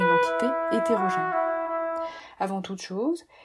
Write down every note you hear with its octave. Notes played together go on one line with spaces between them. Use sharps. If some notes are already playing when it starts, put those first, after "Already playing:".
Already playing: B4
E4
F#4
E4
E4